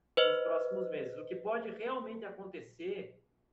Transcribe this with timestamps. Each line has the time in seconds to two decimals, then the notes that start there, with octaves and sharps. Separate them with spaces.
0.17 B4 C5 D#5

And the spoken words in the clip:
nos próximos meses. O que pode realmente acontecer